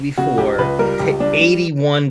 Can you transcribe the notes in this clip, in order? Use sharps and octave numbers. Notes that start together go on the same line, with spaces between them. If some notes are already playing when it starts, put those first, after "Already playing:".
C#3 F#4
C#2 G4
C#2 B4
G3 A#4
C#2 G4
G3 D4
G3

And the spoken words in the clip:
before to 81